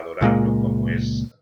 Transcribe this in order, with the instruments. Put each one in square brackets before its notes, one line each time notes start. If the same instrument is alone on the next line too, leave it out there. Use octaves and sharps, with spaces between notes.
[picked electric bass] C#2 A#2 G#3 A#3